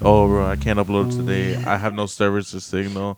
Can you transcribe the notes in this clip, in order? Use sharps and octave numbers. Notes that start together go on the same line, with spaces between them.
C#2
B2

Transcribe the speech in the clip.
Oh, bro, I can't upload today. I have no service or signal.